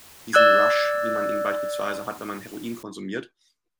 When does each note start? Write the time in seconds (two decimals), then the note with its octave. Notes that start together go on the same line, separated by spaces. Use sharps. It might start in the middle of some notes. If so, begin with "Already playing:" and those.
0.33 D5 E6 F#6 G#6